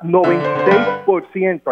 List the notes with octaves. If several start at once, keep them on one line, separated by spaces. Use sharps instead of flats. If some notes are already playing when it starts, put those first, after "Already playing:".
D3 E5
D3 C5
D3 C5
B4
G2
B4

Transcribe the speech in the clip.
96%,